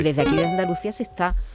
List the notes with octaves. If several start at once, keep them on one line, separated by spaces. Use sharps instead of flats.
A#4
C#4
G4
C#5
F#5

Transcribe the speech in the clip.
Y desde aquí de Andalucía se está